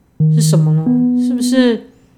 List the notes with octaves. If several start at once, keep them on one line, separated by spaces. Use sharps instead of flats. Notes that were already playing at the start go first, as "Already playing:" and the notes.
D#3
B3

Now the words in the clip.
是什么呢？是不是？